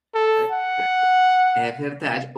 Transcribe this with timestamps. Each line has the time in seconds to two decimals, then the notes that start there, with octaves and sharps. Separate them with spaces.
0.15 A4
0.52 F#5